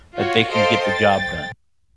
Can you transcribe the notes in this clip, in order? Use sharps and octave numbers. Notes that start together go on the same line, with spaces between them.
F4 F#4 C#5
A4 C5 D#5 F5 C6 D7
G5 A6